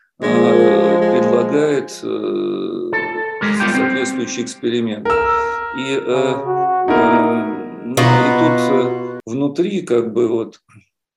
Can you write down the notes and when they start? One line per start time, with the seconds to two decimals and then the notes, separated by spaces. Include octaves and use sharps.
0.23 F3 G#3
1.02 G#3
2.93 A4
3.41 G#3 G4 A#4
3.60 G3 B3 F4 G4 G5
3.75 C4
5.05 A#4 E6
6.12 C#3
6.47 F#4
6.88 B3 D#4 E4 A#4
7.97 B2 F4 F#4 A#5